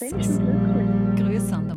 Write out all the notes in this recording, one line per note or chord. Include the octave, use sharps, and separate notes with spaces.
A#1 G3